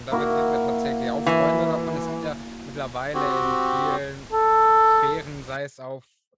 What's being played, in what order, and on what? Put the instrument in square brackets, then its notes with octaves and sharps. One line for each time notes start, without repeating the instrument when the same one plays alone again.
[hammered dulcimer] A#3 E4 F#4
[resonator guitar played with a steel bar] E3 [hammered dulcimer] G#5
[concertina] C4 F#4 G4
[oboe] A4